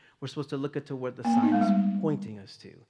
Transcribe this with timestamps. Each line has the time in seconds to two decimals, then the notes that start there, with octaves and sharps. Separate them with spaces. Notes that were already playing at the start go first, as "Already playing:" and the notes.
1.25 A#3
1.34 B3
1.43 D#4
1.52 G#3
1.61 G3